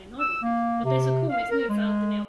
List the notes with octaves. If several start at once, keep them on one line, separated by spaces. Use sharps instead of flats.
E6
A#3
C3
F5
A#4
G#3